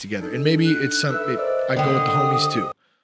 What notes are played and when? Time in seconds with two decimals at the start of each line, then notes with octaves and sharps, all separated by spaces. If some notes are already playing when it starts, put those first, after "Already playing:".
0.20 D4 D#4 A4
0.65 F#6
1.10 A4 B4 E5 E6
1.37 A#4 C5 D5 D#5
1.77 D3 G4 D#6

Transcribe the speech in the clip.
together, and maybe it's some. It, I go with the homies too,